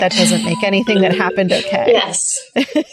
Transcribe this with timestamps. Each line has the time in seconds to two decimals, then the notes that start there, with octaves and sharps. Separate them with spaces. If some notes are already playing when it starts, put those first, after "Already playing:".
0.11 A3
0.44 B5
0.87 F#4
0.99 A4
1.11 G6
1.64 D5